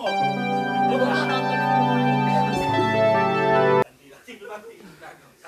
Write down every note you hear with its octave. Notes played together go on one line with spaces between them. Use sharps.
G3 G5
C#3
B3
C#3
G3
C#3
B3
C#3
G3 A5
C#3
B3
C#3
G3
C#3
B3
C#3
F#3 A5
A2
E5
A3
A2 A4
F#3 G4
A2
A4
A3
A2 B4